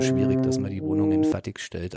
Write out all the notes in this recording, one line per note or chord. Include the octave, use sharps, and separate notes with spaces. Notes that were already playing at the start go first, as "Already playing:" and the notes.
Already playing: C3
D#3